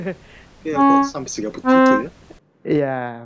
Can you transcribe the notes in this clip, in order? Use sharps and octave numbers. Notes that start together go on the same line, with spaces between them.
C#4
C4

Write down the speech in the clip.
ya kok sampai segabut gitu ya Iya,